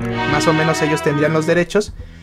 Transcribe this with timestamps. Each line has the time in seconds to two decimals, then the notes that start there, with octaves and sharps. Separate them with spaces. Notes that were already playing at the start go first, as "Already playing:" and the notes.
Already playing: A#2 F#3
0.13 D#4 F#4
0.77 E4
1.08 A#2 F#3 D#4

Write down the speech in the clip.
más o menos ellos tendrían los derechos.